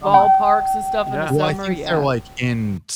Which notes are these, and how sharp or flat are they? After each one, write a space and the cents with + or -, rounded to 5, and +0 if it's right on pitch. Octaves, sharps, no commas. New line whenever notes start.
G5 -30